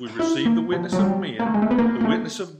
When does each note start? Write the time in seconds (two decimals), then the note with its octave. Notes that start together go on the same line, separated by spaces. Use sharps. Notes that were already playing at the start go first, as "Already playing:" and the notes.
0.19 E4
0.45 A#3
0.72 F3
0.92 F#3
0.99 G3
1.39 A#3
1.46 A3
1.54 G#3
1.62 A3
1.71 B3
1.78 A#3
2.01 A#3
2.05 A3